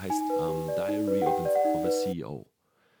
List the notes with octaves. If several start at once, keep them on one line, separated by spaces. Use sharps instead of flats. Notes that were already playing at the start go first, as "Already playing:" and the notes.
D#4 G#5
B4
G4
D5
D#4
B4
F#5
G4 G5
D5
F#5
D#4
B4